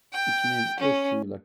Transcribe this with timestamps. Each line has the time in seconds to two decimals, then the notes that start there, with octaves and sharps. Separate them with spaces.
0.13 G5
0.79 C#4